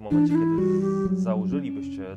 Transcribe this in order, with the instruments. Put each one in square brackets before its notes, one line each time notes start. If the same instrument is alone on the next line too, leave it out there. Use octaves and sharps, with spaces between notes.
[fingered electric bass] E3 [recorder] D4
[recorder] D4
E4
[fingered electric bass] G3 [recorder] F#4
[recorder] G4
[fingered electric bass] F#3
C#4